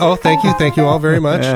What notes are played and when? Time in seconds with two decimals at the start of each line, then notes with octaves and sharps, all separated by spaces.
0.03 A#4
0.24 C#4 A5 A#5
0.43 D#4 C5 G#5
0.61 F4
0.77 F#4 D5 F5